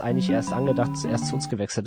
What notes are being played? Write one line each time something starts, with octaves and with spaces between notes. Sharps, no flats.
F#3
C#4
F#3 B5
C#4
D3
A#3 D4
D3 G5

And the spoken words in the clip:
eigentlich erst angedacht, erst zu uns gewechselt